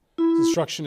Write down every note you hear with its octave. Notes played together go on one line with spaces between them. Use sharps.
E4